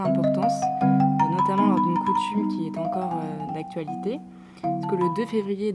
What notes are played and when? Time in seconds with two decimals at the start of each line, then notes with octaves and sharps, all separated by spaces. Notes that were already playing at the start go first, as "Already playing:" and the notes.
0.04 D3 G3 C4 E5
0.24 D#5
0.43 F5
0.62 F#5
0.81 D3 G3 C4 F#5
1.00 G5
1.20 A#5
1.39 B5
1.58 G3 B3 D#4 B5
1.77 B5
1.96 A#5
2.07 B5
2.15 A#5
2.34 G3 B3 D#4
2.76 E5
2.85 F5
2.94 F#5
3.02 G5
3.10 F#3 B3 E4 G#5
3.40 G#5
3.49 G5
3.87 F#3 B3 E4 F#5
4.63 D3 F#3 B3 E4 F5
4.83 A5
5.01 B5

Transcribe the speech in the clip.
importance, notamment lors d'une coutume qui est encore d'actualité. Parce que le 2 février